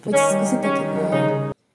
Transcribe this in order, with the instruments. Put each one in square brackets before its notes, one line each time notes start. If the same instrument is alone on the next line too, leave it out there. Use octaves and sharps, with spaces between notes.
[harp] D#3 [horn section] C#4
[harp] G3
D#3
[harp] D#3 [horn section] C#4
[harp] D#3
D#3
[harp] C#3 [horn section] D#4
[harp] C#3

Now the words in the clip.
Pojď si zkusit taky. Wow.